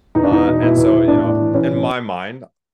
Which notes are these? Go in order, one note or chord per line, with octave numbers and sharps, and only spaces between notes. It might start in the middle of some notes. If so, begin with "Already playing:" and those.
E2 D#4
D4
E2 D#4
B2
B2 E4
E2
E4
E2
A2 D4
A2
E3
E3 C#4
A2